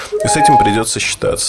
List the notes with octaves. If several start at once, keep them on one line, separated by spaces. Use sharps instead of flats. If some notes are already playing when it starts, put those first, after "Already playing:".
G#4
D#5
G#5